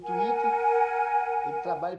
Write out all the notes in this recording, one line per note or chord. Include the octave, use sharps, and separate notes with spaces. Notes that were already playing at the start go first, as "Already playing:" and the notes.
A#4 F#5 G#5